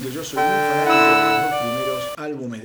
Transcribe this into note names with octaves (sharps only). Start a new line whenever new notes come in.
D3 G5
E4 F#5 E6
D5